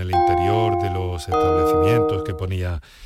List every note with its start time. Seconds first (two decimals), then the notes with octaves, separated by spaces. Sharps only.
0.13 F4 G5
1.32 D#3 F#5 D#6